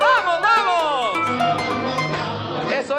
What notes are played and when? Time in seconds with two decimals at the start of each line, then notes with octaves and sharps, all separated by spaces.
0.01 D5
0.17 F#5
0.43 G#5
0.57 A#4
0.79 B4
1.02 C#6
1.15 E4
1.27 B3
1.40 F5
1.58 C6
1.70 D6
1.98 C6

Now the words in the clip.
¡Vamos, vamos! Eso